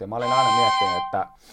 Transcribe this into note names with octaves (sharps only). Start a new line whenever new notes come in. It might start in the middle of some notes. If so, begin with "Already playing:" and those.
G5 C6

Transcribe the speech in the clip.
Ja mä olin aina miettinyt, että,